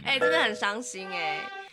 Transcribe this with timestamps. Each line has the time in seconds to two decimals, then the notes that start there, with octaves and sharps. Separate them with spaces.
0.21 B4 D#5
1.03 G4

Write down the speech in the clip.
哎、欸，真的很伤心哎。